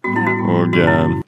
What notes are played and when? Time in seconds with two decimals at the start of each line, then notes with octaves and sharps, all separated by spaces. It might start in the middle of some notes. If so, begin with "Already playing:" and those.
0.04 A2 G3 B3 F#4
0.16 E4
0.27 F#4
0.39 A2 G3 B3
0.73 F#2 C#3 G3 C#4 F#4
0.87 E4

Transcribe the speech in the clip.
Ja. Og